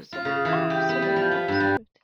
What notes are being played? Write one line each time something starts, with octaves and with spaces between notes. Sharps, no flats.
F4
C#3
E3
G4
B3
G3
F3
B3
G2
G3